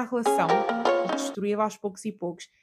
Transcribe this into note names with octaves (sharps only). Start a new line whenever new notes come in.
C#4 G#4
F3 G4 A#4
A#3
F4 C5 C#5
C#4 D#4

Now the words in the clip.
a relação e destruí-la aos poucos e poucos.